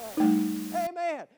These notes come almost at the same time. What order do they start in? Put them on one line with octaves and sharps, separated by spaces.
D#4 A3 G3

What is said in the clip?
Amen.